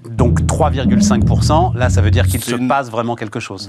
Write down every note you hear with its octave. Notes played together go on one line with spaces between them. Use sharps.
D#1 E2 D3
F#1 F#3 G#3 C#4
D2 G2 A#2 E3
C2 F#2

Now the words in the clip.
Donc 3,5%, là, ça veut dire qu'il C'est se une- passe vraiment quelque chose.